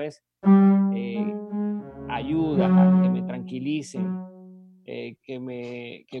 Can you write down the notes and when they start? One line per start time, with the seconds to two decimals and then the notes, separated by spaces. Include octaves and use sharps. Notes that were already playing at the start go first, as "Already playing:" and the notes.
0.44 G3
1.15 G#3
1.49 G#3
1.85 D2 C#3
2.55 F#3
3.96 F#3